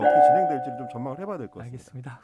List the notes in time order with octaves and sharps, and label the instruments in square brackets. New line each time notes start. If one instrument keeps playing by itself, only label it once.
[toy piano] D4 C5 D5 F#5